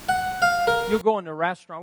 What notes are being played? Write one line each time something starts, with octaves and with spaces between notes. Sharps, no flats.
F#5
F5
A#4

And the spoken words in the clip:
You'll go in a restaurant.